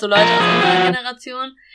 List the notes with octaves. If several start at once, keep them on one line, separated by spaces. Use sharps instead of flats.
F3 A#4
F3 G#4
F3 F#4